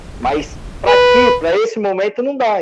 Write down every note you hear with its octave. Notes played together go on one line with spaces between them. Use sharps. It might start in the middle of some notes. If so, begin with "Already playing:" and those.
B4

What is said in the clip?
mas para aqui, para esse momento não dá.